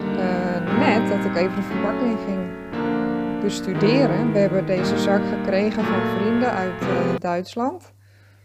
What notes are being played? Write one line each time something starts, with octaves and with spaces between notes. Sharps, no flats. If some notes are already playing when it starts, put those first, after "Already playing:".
Already playing: D3 G3 A#3 D#4
A#2 G3 C4 D#4
F#3 A3 C#4
D3 F3 A#3 D4
D#3 G#3 B3 E4
A#2 G3 A#3 D#4
A#2 F#3 A3
C3 F3 G#3 B3